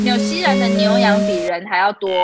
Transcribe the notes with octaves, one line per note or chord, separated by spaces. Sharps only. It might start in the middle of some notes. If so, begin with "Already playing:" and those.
Already playing: G#3
C#5
G3 C#5
D#5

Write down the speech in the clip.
纽西兰的牛羊比人还要多